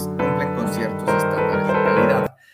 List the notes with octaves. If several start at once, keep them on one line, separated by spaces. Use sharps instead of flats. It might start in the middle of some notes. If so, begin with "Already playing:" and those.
Already playing: F#2 D3
F#2 D3 A4 B4
G2 D#3
G2 D#3 A#4 C5
A4 B4
G2 D#3 A#4
C5
A4 B4
A#4 C5
G2 D#3 B4 C#5